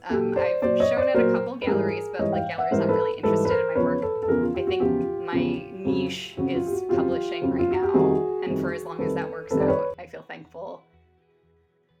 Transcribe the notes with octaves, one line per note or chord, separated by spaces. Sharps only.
A#2 F#3 G4 A4
C5 D5
A#2 F#3 C5 D5
C#5 D#5
C5 D5
A#2 F#3 A#4 C5
B4
G#2 E3 G3 G#4 A#4
G#2 E3 G3 C#5 D#5
F5 G5
E5 F#5
G#2 E3 G3 A#4 C5
A4 B4
G#2 E3 G3 A4 B4
B4
A#4 C5
E2 C#3 F3 B4 C#5
A4 B4
A4
E2 C#3 F3 G#4 A#4
F4
F4 G4
F#4
E2 C#3 F3 F4 G4
E2 C#3 F3
F2 C#3 F#3
F2 C#3 F#3 F#4
F4
G4
F#4
F2 C#3 F#3 F4 G4
F2 C#3 F#3
F4
F#4
G4
F2 C3 D#3 G3 F#4 G#4
F2 C3 D#3 G3
F2 C3 D#3 G3 A4 B4
F2 C3 D#3 G3 A4 B4
D5
B4 C#5